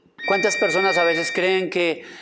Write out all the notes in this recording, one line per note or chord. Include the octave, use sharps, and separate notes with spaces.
A#6 D7